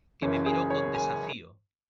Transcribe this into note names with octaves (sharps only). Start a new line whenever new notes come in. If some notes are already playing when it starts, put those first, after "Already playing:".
F#1 F#2 C#3 E3 C#5
G#4
C#5
G#5